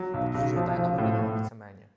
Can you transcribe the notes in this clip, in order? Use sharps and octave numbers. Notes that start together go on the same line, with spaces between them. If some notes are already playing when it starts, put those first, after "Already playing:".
Already playing: F#3
B1
B1
F3
F3
A2
A2